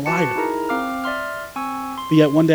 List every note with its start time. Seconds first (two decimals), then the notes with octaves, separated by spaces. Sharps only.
0.06 F#4 B4 A5 D6 C#7
0.36 D#4 E4 G#4 A#4 A#5
0.69 C4 F5 D6 F6
1.04 D5 E5 C6 F6
1.56 C4 G#5 C#6 E6
1.98 C6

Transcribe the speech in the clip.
liar. But yet one day